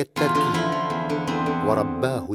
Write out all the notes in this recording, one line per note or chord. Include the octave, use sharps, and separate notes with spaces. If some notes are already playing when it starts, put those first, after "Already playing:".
E2 F4
D3 F4
F3 E4
F3
E2
D3
E2 C4
D3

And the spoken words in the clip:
التركيب ورباه